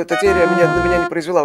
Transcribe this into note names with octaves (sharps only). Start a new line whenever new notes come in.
D#5 F#5
D#2 F4
F#3
D#3
B1